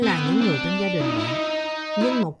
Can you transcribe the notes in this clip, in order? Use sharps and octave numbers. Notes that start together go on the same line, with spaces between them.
C4
B3
C4
D4
E4
D#4
E4
D#4
E4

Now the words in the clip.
là những người trong gia đình bạn. Nhưng một